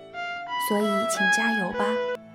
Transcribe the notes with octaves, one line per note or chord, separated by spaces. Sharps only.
F5
B5
E5
G#5
B4